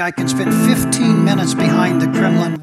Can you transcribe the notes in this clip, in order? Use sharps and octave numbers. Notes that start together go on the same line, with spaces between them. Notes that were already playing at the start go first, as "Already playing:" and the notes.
C3
E3 A3
C3
E3 A3
C3
E3 A3 E4
C3
E3 A3 E4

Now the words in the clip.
I can spend 15 minutes behind the Kremlin